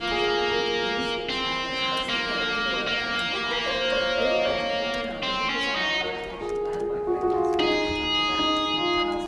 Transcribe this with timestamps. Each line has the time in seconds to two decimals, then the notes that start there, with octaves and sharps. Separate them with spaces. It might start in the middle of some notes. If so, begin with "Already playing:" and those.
Already playing: A#3 F4
0.11 G#4
0.51 A#4
1.29 C4
2.09 A#3
2.87 A#3
3.66 C5
3.92 C#5
4.18 D#5
4.45 C#5
5.23 C4
5.49 C#4
5.76 D#4
6.03 A#4
6.41 G#4
6.80 G#4
7.07 F#4
7.15 G#4
7.23 F#4
7.33 F4
7.59 D#4 G#4
8.39 D#4
8.77 F4